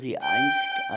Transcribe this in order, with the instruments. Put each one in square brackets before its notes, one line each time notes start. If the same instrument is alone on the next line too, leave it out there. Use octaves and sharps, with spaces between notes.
[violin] G5